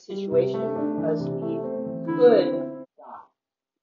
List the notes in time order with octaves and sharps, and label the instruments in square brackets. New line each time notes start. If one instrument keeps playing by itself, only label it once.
[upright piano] G3
C3
A3
D4
E3
C3
A3
C4
E3
[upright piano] D3 [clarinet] E4
[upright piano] C4
E4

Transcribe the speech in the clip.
situation because he could die.